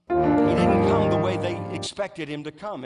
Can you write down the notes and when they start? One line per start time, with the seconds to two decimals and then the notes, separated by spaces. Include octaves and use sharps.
0.10 D#2 F4
0.24 D4
0.37 D#2 A#3
0.58 F3
0.66 D#3 G3